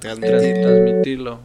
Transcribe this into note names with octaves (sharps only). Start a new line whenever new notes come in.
F#3 A4 C#5
F#3
F#4 A4 C#5